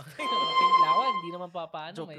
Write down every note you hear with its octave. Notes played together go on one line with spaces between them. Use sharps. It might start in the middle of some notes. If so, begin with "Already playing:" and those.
C6